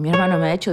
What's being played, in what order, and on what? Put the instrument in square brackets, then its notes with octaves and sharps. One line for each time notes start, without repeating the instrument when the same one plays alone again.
[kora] C#5